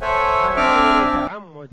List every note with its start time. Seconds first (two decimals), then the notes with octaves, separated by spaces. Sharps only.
0.01 A4 C5 C#5 E5 F#5 G#5
0.57 C4 D4 E5 G#5 D6 F6